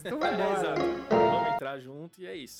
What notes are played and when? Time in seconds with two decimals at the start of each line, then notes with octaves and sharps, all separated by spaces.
0.22 G#4 C#5 F5 G5
0.76 C#4 F4 C#5
1.11 A#2 G3 A3 F5 A#5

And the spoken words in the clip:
Então vambora, exato. né? Vamos entrar junto e é isso.